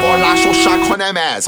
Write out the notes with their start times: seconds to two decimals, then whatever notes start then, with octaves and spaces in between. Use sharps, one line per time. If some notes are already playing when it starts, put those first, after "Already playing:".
Already playing: F#4
0.24 E4